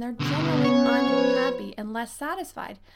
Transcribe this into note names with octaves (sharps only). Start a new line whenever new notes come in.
B2 D3 B3
C#4 C#5
F3 B4 C5